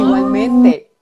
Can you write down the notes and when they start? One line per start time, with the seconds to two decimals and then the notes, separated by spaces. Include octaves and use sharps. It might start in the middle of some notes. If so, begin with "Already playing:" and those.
Already playing: C4
0.47 B3